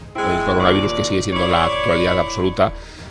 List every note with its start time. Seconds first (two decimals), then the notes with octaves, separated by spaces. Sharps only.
0.16 G#3 C4 E4
0.60 D#2 A#2 D5
1.33 E4 C#5 D5